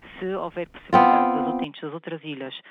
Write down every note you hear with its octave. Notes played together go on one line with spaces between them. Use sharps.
B3 C4 F4